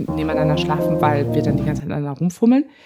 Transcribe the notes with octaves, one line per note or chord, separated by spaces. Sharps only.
D#2
D#3 C4 D#4 C5
F3
D#4 C5
A#2
A#3 D#4
C2